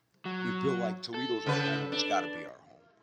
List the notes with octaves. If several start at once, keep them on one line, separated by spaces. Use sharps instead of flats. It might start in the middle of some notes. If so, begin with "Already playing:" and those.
F#3
A4
C#3 B4
D4